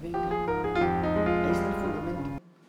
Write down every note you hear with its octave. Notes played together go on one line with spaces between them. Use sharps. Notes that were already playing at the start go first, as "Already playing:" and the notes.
F3 G4
G#4
G#2 A#4
G#4
F4
F2 G4
D#4
G#3
F4
G3
G2
C#3